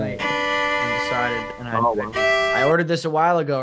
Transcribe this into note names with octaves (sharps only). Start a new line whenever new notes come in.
D4 B4
G4 E5